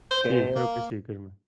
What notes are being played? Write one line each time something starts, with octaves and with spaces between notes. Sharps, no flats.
C5
A#2
A#3